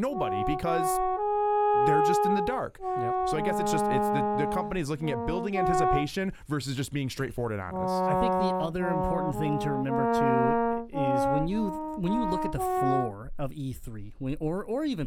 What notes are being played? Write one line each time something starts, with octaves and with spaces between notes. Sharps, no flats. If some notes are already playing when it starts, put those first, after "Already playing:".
F#4
F#4
G#4
F#4
G#3
A#3
F#4
F#3
F#3
G#3
A#3
C#4
D#4
D#4
F#4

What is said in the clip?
Nobody. Because they're just in the dark. Yep. So I guess it's just it's the the company is looking at building anticipation versus just being straightforward and honest. I think the other important thing to remember too is when you when you look at the floor of E3 when, or or even